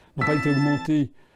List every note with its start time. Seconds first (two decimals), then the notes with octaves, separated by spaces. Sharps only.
0.21 E3 C4 A5 E6 A6 B6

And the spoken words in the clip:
n'ont pas été augmentés